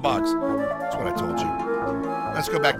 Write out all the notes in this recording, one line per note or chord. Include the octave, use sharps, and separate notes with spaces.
E4
C#4
D5
F5
F4
G#5
A#4
C#4
G#5
A4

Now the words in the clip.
box. That's what I told you. Let's go back